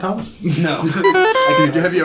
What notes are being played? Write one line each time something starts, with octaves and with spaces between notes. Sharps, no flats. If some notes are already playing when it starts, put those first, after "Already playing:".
B5
F#4
A4
C5